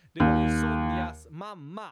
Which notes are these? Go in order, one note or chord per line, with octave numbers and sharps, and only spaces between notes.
D#2